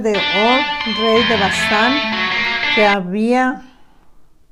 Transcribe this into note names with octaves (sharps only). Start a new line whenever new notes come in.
D4
C6
F2
A3
F#3
A#3
D4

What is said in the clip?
de Or, rey de Basán, que había